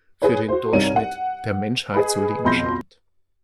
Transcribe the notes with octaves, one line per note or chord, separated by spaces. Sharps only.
G#4 B4 C#5
F#4 C5
C2 G2 D#4 A#4 C#5 D#7
F#5
G#4 B4 D#5 B5
B1 F2 B5 C6 G6 A#6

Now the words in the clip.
für den Durchschnitt der Menschheit zu liegen scheint.